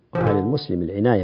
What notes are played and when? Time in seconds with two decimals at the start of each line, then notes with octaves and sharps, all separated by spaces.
0.15 F3
0.21 A#2
0.27 D3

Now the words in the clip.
على المسلم العناية